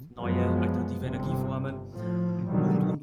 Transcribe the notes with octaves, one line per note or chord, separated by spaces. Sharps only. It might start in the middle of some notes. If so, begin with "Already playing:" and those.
F#2 F3 F#3 G#3 B3
G1 G2 C3
A2 F3
B2 D3 D#3 F#3 G3